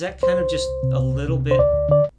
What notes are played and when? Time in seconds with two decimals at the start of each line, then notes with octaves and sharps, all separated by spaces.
0.09 C2
0.23 C2 C5
0.39 C2
0.54 C2
0.69 C2
0.83 C3
0.99 C2
1.14 C2
1.28 C3
1.43 C2
1.51 C5
1.59 D2 D5
1.74 D2
1.89 D3 D5